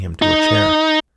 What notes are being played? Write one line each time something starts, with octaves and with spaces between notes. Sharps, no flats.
D#4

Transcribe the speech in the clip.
him to a chair.